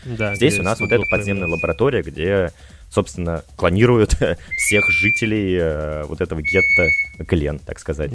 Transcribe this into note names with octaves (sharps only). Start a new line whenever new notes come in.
D7
D#7
D7
D7
D#7
C7
C#7
D7
C#7